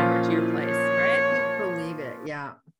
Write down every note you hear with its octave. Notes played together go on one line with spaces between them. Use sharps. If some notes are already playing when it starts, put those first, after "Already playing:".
Already playing: A#2 F3 C#4 F4
E4
C#5